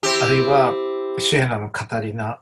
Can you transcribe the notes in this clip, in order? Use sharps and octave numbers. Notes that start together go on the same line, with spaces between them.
C4 E4 G4